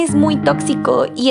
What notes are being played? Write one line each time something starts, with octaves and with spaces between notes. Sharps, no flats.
G#2
D#3
D#3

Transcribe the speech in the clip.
es muy tóxico y